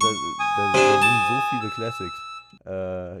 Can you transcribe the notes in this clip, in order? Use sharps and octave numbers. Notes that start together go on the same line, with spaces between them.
C#6
G#5 D#6
C3 D4
A5
E6